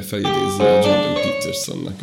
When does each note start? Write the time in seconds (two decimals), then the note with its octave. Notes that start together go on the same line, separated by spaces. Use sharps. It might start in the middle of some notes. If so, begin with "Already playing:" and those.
0.25 G4
0.60 G#2
0.84 D4
1.16 C#5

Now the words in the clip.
felidézi a Jordan Petersonnak